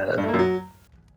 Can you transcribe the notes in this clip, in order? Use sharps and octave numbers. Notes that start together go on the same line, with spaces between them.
G2
A3
A#3
F#2
F#3